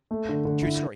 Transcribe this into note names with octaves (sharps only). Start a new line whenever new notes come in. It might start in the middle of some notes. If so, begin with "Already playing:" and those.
A3
D3
D3
E4